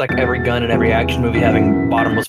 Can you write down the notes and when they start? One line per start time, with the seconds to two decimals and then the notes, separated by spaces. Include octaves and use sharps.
0.09 E2 B2 G3 B3 A6
0.72 E2 C3 G3
1.35 G1 F#2 E3 B3 B6
1.98 G1 D3 A6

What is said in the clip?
like every gun in every action movie having bottomless